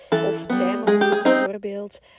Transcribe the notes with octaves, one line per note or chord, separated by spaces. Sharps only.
E3 A4
G3 B3
G#3 G#4
G4
G#4
C4 D#4